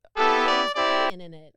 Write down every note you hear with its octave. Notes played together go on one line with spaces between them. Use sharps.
B3 E4 G4 A4
D5
C4 E4 G4 D5